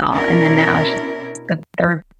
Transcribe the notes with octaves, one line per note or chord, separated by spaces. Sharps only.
B2 C#4 D4 E4 A#4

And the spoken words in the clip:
all. And then now it's just the,